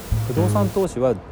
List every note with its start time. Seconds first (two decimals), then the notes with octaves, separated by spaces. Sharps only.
0.11 A2
0.37 G#2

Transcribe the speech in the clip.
不動産投資は